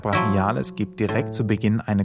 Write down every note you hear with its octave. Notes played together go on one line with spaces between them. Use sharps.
F3 F#3 E4
A2